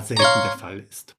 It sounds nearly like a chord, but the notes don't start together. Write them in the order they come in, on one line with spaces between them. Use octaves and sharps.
A#5 C#5 C6 F5